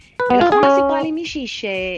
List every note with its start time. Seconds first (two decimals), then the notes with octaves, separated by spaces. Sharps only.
0.20 B4
0.30 B3
0.41 F4
0.52 G#4
0.63 C#4